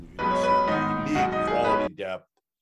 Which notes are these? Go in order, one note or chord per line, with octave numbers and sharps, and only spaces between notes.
B1 B2 G#3 B4
C#5
B4
G#2 D#3 B3 D#4 D#5
B1 B2 G#3 F#4 F#5
D#4 D#5
G#4
B2 G#3 C#4 B4